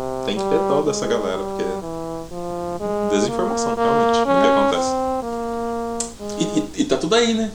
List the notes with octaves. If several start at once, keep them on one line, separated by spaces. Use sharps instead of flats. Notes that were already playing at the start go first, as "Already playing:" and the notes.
Already playing: C3
G3
G#3
G3
E3
F3
G#3
A#3
A#3
C#4
C4
A#3
G#3